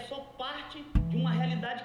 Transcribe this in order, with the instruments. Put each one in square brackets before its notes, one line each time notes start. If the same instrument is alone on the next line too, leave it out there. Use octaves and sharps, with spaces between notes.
[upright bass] E3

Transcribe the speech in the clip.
só parte de uma realidade